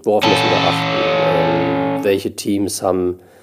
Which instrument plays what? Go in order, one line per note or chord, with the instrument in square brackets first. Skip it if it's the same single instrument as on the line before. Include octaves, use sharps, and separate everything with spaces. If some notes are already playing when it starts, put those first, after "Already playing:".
[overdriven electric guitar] C#4 A4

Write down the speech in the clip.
Worauf müssen wir achten? Ähm, welche Teams haben